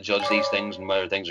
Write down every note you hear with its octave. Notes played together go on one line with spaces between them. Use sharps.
C#5 D5 G#5 B5 D6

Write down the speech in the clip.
judge these things and whether things